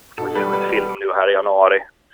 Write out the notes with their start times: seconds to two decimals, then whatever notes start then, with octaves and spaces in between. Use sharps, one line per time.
0.18 B2 A4
0.35 G3 B4
0.53 G3 B4
0.70 G3